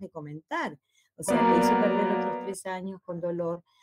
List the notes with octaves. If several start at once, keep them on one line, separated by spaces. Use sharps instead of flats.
F#3 A#3 B3 D5 A#5